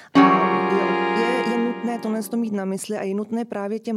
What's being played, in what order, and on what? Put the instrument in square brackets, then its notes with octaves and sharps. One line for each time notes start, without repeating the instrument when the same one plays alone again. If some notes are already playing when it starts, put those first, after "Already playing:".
[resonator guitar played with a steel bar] F#3 G3 C#4 [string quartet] F4 G#4 A#4